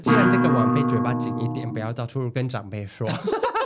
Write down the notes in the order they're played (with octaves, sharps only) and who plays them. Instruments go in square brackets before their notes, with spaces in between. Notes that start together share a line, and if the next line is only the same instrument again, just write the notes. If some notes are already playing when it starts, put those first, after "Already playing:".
[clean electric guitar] B2 D#3 A#3